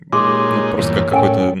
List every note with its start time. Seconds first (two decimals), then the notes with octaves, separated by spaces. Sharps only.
0.12 A#2 G#3 D#4 G4 C#5 C6 D6
0.79 E2 G2 A#2
1.11 A2 C#4 A#4 G5 G#5